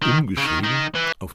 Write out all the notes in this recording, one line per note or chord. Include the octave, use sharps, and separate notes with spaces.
D#3
C#3
D#3
D#3
E3